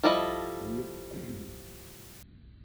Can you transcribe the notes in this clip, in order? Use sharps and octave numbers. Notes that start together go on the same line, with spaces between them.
F3 G3 E4 A4 D#5